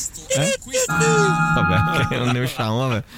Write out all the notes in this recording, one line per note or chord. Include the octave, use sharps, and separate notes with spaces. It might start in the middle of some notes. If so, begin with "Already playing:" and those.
D#2 D3 E3 G#5 D#6 F6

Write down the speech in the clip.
Eh? Vabbè, ok, non ne usciamo, vabbè.